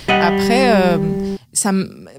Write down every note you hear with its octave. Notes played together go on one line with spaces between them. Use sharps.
G3 D#5 F#5